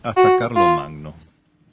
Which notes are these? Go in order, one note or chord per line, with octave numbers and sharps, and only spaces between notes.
F#4
F4